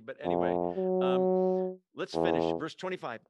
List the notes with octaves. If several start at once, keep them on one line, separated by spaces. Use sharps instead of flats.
F2
F#3
E2